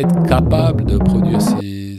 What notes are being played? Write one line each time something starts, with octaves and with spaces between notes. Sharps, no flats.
F3
E3
D#2
A2
B2
G2
C2
F#3
D#3
G#3
B3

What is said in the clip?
être capable de produire ces,